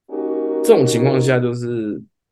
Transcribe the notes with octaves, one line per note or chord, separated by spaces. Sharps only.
A#3 C#4 D#4 F#4 G4 A#4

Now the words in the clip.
这种情况下就是